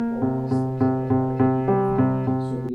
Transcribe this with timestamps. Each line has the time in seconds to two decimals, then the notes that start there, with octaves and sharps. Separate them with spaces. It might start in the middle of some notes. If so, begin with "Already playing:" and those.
Already playing: A#3
0.22 C3
0.51 C3
0.80 C3
1.10 C3
1.39 C3
1.68 G3
1.98 C3
2.27 C3